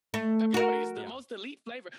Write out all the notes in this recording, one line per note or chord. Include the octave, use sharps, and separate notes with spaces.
A3
F#4 A#4